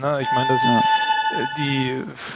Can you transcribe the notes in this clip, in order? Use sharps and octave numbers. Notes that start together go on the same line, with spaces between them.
A5 F#6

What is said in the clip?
Ne? Ich meine, das ja. Äh, die,